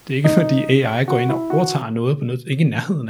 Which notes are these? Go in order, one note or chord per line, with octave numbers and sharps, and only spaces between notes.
D#4
F#4
E4
F#4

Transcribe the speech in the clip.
Det er ikke fordi AI går ind og overtager noget på noget, ikke i nærheden